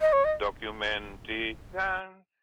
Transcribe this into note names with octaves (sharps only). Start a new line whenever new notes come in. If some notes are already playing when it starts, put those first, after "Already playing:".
D#5
C#5
D#5